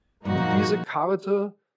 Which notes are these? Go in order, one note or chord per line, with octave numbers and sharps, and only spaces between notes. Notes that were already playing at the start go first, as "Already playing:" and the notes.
G2 A#2 F3 A#3 D#4 F#4
F#2
G2